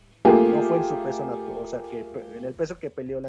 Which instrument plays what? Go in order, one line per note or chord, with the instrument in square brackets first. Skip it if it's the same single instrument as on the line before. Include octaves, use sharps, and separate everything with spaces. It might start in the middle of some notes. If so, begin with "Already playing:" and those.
[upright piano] A3 A#3 F4 G4 G#4